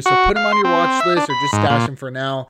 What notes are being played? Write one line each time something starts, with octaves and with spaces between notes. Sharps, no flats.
F#4
F5
C6
C4
E5
D4
B5
G#2
A#2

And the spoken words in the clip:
So put him on your watch list or just stash him for now.